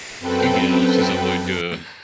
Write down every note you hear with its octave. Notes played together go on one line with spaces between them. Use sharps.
F#2 C4 A4 B4 G5